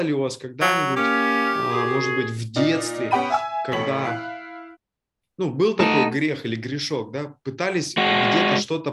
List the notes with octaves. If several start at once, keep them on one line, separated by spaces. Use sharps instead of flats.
F#3
A#3 C#4 G4
A#2 F#4 G#4
A#2 D#4 D5
B3 C#4 G4 G5 B5 D#7
E5 G#5 E6
A1 A2 A3 C#5 B6 F#7
E4 F5 F#6
A3 D#4 F#5 A5
G#3 F#4